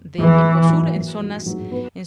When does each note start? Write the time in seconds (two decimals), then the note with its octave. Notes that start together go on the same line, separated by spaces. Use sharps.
0.18 E2 E3
0.45 E2
0.69 F#3
0.95 A#3
1.21 F#3
1.46 F#3
1.72 B3